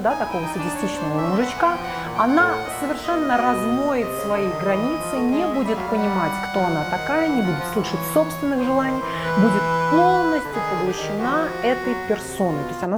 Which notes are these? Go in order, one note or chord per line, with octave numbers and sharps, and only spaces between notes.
D#4 G#5
D#4
E4
G5
D#4
D5
D4
C#5
C5
E5
C#4
C4
B3 F#5
B3 G#5
G5
E3
F3
F#5
E3
A#2
G5
F#5
A2
F#5
D#5
A#2 E5
B2 D#5
B2
C3 D#5
C#3
D3
D3
D#3
E3
E3
F3
A3
G#3 D#5
E5
G3 E5
F#3 F5
G3
F#5
F3
F#3
F3
D#3
D#3
E3
F#3
F3
F3
E3
C#5
E3 C5
D#3
E3
B4
D3
D#3 G#4
D#3
D3
G4
D#3
F3 F#4
F#3
C3
C3
B2 F4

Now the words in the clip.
да, такого садистичного мужичка. Она совершенно размоет свои границы, не будет понимать, кто она такая, не будет слышать собственных желаний, будет полностью поглощена этой персоной, то есть она